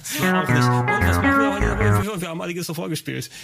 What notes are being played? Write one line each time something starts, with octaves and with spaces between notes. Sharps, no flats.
F#3
B2
G#4
F2
C#4
A1
G#2